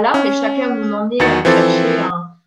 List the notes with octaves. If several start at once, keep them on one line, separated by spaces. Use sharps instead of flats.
C#4
E2 D#3 F#4 F#5 A6 C#7
E3 F3 C4 A4 A6